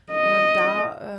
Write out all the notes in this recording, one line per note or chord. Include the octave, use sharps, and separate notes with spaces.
D#5